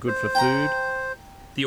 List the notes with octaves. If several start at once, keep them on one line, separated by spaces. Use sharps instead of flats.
C5
G5 A#5